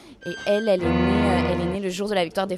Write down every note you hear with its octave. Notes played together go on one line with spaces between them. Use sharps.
G6
E2 D#3 F3 B3 F4 B4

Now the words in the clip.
Et elle, elle est, née, euh, elle est née le jour de la victoire des